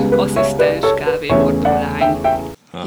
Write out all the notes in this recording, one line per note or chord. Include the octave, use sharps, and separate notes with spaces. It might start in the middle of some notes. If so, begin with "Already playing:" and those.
Already playing: C#2 C#3 G3 B3
B4
C#5 E5
B4 D5
A4 C#5
B4
E2 C#3 E3 A3 C#4 C#5 E5
D5 F#5
E5 G5
E5 G5